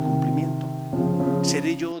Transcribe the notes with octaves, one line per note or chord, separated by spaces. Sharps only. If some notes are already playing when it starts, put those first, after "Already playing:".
Already playing: C3 D#3
C#3 F3
C#3 F3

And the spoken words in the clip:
cumplimiento? ¿Seré yo